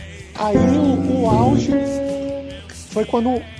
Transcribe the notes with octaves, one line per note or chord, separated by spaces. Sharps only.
F#2 E3 C4
D2 A#2
C#4